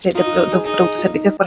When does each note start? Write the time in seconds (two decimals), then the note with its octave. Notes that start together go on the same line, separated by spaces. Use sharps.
0.15 D#4 F4
0.27 F4
0.39 F#4
0.52 G#4
0.64 D#4 G#4
0.82 G#4
0.98 F4
1.14 D#4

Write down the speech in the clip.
de, productos servicios, por